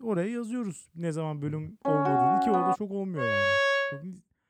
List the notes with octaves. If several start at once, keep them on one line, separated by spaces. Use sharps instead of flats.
C#4
F#4
B3
C#5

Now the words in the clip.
Oraya yazıyoruz ne zaman bölüm olmadığını ki o da çok olmuyor yani. Çok